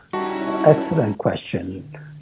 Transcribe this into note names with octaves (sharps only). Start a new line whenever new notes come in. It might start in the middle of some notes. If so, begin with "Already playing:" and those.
D#3 G3 C#4 E4 F#4 A5 D6